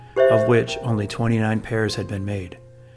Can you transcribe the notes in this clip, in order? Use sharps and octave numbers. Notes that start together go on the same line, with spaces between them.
G4 C5 C#5 E5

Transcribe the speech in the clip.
of which only 29 pairs had been made.